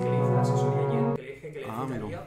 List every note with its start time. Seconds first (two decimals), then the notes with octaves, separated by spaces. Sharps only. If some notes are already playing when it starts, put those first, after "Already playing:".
Already playing: B2 F#3 B3
0.11 C#3
0.85 A#3